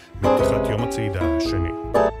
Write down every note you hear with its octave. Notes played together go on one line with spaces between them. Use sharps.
G2 C4 D4 G#4
C3 G#3 C#4 B4
C#4 G4
E4 C#5
G#4
F#3 A3 G4 G#4 B4 D5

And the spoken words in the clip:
מפתיחת יום הצעידה השני.